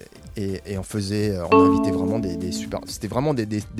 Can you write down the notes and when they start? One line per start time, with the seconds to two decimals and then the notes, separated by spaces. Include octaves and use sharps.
1.52 A3 C#4